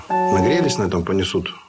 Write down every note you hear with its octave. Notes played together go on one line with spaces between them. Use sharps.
F#3 A5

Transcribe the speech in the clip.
нагрілись на цьому, понесуть